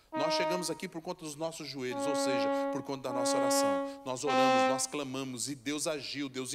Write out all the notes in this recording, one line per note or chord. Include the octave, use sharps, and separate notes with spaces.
D#4
C#4
C#4
C4